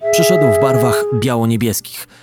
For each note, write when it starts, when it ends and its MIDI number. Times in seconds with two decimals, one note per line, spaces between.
0.01 1.21 68
0.01 0.99 76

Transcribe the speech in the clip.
Przyszedł w barwach biało-niebieskich,